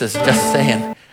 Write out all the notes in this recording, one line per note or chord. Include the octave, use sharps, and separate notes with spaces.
D4
C3
B3
A3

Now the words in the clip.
is just saying,